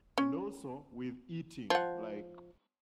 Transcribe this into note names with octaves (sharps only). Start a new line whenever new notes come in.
C#4
F3 F#5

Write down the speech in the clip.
And also with eating, like